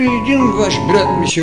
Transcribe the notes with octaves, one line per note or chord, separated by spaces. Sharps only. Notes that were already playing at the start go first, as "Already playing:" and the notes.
G1 B5 C#6
F#2 C#3 F#3 B5 C#6
A#5
G1 A5 B5
A5 B5
C#3 F#3 G#5 A#5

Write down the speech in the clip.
един ваш брат ми се